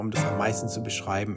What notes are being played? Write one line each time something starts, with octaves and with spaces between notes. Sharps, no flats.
F2 G#2 F3 G3 C5 A5